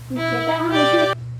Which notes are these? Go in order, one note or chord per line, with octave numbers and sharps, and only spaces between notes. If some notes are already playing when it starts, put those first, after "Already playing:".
E4
G4 D5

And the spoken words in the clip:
也带他们去